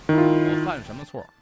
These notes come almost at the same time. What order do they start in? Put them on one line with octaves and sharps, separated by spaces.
D#3 E4 F4